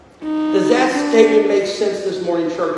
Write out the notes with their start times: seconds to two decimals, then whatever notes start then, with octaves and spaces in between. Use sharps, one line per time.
0.24 D#4
0.93 D4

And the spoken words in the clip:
Does that statement make sense this morning, church?